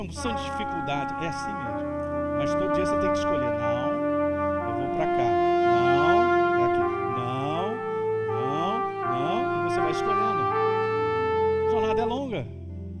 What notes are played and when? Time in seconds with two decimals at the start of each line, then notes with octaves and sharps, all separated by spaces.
0.17 C#4
1.65 D4
4.60 F4
6.81 G4
7.56 A4
8.29 G4
9.03 F4
9.77 G4
10.51 A4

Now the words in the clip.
uma opção de dificuldade, é assim mesmo. Mas todo dia você tem que escolher, não, eu vou para cá, não, é aqui, não, não, não, e você vai escolhendo. A jornada é longa,